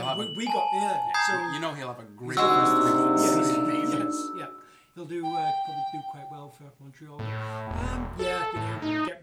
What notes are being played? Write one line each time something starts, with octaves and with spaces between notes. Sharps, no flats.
F#7
G#5 A5
A#5 D#6 G6 G#6 C7
C3 G#3 A#3 D4 D#4 F#4 E6
G5
A2
E1
A4
A2
D#4